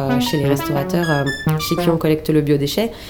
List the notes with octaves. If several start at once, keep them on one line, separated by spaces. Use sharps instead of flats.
B3
A#5
C#3
E4
F#3
G#6
A6
D#3
D6
F3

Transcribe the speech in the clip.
chez les restaurateurs, chez qui on collecte le biodéchet,